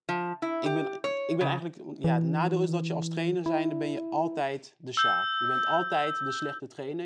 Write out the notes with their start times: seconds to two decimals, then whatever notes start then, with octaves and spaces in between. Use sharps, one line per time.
0.09 F3
0.42 E4
0.66 G4
1.04 C#5
1.41 C#3
2.04 E3
3.46 E4
4.97 E6 G6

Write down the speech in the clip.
Ik ben, ik ben eigenlijk, ja, het nadeel is dat je als trainer zijnde ben je altijd de Sjaak. Je bent altijd de slechte trainer.